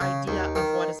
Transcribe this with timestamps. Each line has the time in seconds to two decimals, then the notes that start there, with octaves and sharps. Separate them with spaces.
0.01 C#3
0.28 D#2
0.55 D#3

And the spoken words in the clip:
idea of what is